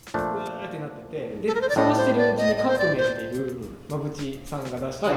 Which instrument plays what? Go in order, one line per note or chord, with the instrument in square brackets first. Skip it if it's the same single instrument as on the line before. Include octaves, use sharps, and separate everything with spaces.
[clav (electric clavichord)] A#2 F3 A3 D4
[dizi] A4
A#4
C5
D5
[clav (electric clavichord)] A2 G3 D4 A4 [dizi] D#5
[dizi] C5
D5
D#5
D#5
C5
D5
C5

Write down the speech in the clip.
うーってなっててでそうしてるうちにカップ麺っていう馬淵さんが出した、はい。